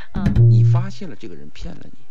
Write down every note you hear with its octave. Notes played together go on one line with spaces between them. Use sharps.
G3
C#3
A#2